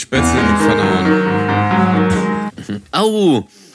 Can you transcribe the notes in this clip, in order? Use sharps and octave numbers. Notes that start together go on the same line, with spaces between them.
E2
G#3
D#3
F#3
D#3
G#2
G#2
F#3
D#3
G#3